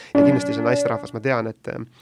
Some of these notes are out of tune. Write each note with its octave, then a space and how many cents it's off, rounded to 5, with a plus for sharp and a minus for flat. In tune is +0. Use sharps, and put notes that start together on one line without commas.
D4 -45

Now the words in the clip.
ja kindlasti see naisterahvas, ma tean, et